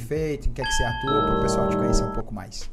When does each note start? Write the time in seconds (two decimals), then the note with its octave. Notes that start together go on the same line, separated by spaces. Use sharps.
0.62 A5 G#6 G7
1.07 A2 D#3 G3 E6